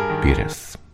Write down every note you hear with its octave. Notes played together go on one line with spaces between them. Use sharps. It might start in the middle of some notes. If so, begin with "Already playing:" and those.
Already playing: G2 G#4 A#4
D#3
D#3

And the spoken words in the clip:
Pires.